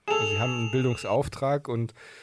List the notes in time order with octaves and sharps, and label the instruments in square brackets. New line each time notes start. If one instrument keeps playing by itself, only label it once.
[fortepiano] G#4 A4 [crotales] E7 F7